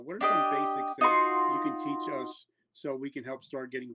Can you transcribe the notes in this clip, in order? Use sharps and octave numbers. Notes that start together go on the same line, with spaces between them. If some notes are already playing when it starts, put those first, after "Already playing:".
D4 G4 D#5
D#4 F4 F#4 C6